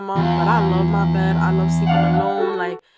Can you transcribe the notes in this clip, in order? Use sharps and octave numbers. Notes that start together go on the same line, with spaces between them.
E2 F4
D4 F5 F#5
F#4 A4